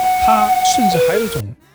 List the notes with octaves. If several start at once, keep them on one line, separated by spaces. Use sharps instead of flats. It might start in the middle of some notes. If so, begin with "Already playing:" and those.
Already playing: F#5
B4
A#4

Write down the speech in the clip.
它甚至还有一种